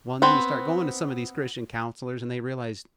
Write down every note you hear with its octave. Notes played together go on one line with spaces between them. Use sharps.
B3 C4